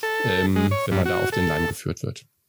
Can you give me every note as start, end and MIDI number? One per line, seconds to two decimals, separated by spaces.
0.03 0.46 69
0.56 0.67 56
0.71 0.86 73
0.91 1.02 43
1.06 1.29 66
1.32 1.70 69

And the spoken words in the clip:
ähm, wenn man da auf den Leim geführt wird.